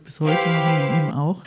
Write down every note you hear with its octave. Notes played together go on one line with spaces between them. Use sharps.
E4 G4 B4 C5 F5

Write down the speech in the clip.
bis heute noch und ihm auch.